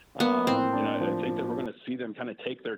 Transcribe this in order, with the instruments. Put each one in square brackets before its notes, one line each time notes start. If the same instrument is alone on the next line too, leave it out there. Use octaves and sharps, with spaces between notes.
[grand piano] A#3 [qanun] B3
[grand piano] A2 [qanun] C4
[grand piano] D4
F3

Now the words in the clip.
um, you know, I think that we're going to see them kind of take their